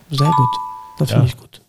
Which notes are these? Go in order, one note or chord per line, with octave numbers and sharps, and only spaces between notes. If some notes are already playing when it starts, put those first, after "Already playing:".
D6
A5
B5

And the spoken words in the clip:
Sehr gut. Das Ja. finde ich gut.